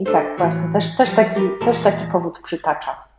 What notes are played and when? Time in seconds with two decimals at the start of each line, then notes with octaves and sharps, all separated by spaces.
0.06 D4 D#4 A4 B4 C5
0.38 A2 C3 E3 F#3
1.06 F3 G3
1.36 G4 A#4 B4
1.61 E2 A#2 G#3 A#4 A5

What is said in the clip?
I tak właśnie, też, też, taki, też taki powód przytacza.